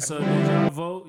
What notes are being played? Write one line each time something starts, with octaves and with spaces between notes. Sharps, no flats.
D3 G3 C4 E4